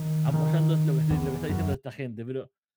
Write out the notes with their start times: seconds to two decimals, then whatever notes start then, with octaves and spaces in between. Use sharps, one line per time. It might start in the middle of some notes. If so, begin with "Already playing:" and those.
Already playing: D#3
0.28 C#3
0.34 D#3
1.10 E2
1.49 F#2